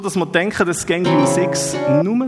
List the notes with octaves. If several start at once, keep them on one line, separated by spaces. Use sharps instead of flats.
B2 E3 F#3 C4
C#3 E5 G5
C#4 D4 F#4